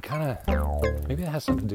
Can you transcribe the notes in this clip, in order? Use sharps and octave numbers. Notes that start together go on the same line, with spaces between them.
C6 C#7
D2 G3 B3 C5
A2 C5 G#6
B1 F2 C4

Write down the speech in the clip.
kind of, maybe that has something to